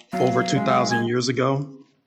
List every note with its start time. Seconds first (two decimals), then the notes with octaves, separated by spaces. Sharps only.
0.13 F#3 F5
0.56 G#3
0.90 G#5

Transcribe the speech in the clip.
over 2,000 years ago